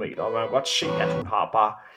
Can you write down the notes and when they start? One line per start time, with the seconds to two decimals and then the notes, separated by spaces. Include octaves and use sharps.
0.15 B4
0.83 E2 G2 B4 C#5 C#6